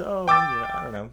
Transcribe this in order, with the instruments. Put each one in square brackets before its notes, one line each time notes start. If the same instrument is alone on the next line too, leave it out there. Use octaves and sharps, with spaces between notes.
[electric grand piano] G5 D6 E6 A6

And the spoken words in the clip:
Oh, you know, I don't know.